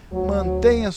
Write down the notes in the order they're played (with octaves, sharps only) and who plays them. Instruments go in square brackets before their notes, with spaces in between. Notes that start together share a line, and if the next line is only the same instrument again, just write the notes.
[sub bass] D2 [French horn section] F#3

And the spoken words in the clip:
mantém as